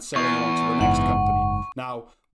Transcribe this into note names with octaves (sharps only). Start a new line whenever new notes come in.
E2 C#6
F#1 G#2 F#5